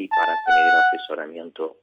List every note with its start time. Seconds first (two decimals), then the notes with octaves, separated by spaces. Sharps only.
0.11 A5
0.47 F#5